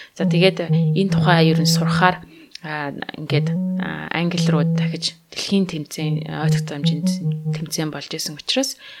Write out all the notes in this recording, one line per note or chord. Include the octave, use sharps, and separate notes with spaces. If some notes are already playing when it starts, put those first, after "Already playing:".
F#3
E3
D#3
E3
D#3
E3
D#3
E3
C#3
D#3
E3
F#3
E3
D#3
D#3
E3
F#3
D#3
D#3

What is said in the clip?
За тэгээд энэ тухай ер нь сурахаар ингээд англи руу дахиж дэлхийн тэмцээн ойртогт хэмжээнд тэмцээн болж исэн учраас